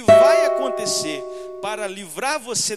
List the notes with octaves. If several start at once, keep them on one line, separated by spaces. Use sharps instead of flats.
F#4 G4 D#5 E5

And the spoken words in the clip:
vai acontecer para livrar você